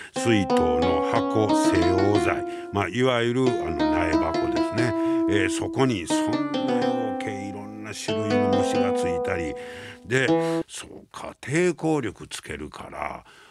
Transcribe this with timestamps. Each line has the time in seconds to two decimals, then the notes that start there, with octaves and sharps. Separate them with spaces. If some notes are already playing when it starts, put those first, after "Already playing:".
0.16 C4
0.50 B3
0.82 C#4
1.15 C#4
1.49 D#4
1.64 E4
1.75 E4
1.82 F4
1.98 F#4
2.15 F4
3.46 F4
3.79 D#4
4.13 E4
4.34 F4
4.56 E4
4.78 E4
6.10 D#4
6.33 D4
6.54 C4
6.68 B3
6.82 C4
8.08 A3
8.30 B3
8.53 C4
8.74 B3
10.28 E3